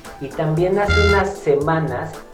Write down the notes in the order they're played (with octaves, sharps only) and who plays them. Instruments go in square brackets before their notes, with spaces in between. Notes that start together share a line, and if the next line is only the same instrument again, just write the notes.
[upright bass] E2 D#3 [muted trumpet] F5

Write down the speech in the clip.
Y también hace unas semanas